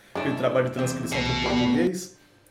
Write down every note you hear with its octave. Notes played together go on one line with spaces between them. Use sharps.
F#2 G#3 A3 C#4 D4 E4
E2 C4 E5
C2 B2 E4
G3 A3 B3 E4